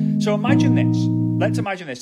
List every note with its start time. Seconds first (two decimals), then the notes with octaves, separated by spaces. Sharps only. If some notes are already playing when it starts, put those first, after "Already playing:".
Already playing: D#3 G#3 B3
0.48 A#2 F3 B3 D#4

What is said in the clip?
So imagine this. Let's imagine this.